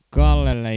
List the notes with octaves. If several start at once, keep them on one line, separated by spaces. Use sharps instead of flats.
B1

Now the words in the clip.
Kallelle